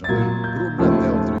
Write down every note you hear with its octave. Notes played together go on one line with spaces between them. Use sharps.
A6
A#2 F#3 A#3 G#6
G6
D#2 C#3 F3 A3